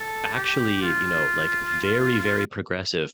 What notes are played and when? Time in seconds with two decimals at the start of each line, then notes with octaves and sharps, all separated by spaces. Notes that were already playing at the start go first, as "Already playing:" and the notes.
Already playing: A4
0.34 G4
0.81 F4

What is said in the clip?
actually, you know, like very, very progressive,